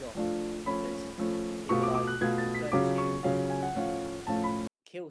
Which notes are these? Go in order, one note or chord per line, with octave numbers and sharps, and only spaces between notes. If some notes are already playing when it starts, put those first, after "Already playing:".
F3 A3 D4 F4
F3 A3 C#4 B5
F3 A3 C#4
B2 A3 F4 C#6
D6
D6
F#6
B2 A3 F4 G#6
A6
B6
C#3 F#3 C#4 F4 D6
C#6
C#3 F#3 C#4 F4 F5
G#5
F#5
A2 F3 A3 C#4 F4
A2 F3 A3 C#4 F4 A5
B5